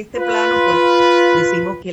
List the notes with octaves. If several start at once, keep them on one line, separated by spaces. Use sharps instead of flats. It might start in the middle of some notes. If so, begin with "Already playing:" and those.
F4 B4